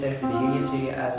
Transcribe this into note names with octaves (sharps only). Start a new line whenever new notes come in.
C4
F4
C4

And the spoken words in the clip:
طرف دیگه یه سری از